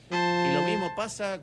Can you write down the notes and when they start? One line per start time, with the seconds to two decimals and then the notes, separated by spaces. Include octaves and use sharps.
0.12 F3 C5 A5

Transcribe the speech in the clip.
Y lo mismo pasa